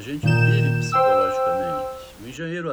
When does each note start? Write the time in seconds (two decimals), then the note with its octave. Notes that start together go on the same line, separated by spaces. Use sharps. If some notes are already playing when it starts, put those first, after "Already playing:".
0.23 A#2 D#3 G6 E7
0.92 C5 G5 E6